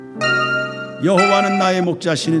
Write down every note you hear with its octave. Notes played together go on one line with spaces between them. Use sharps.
D#5 F6
F#5 E6 B6 D7